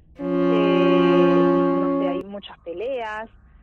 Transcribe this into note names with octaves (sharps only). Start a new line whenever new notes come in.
F3 C#4